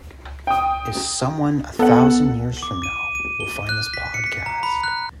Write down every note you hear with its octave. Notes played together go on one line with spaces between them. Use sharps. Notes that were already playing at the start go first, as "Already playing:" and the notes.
G5 D#6
B3 A4 F#5
D6
D#7
D#7
G7
F#6
B6
C#7
B6
A#5
B5
F#6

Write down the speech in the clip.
is someone a thousand years from now will find this podcast